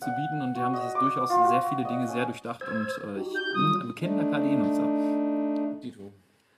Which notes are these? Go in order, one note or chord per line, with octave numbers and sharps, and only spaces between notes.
F#5
F#4
D#5
D6
F4
F#4
D#5
C#4
C5 E6 G#6
D#4 F#4 G4
G6
F#3 G3 F4 D#6
A3 D4 D#4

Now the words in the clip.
zu bieten und die haben sich das durchaus sehr viele Dinge sehr durchdacht und äh, ich bin ein bekennender KDE-Nutzer. Dito.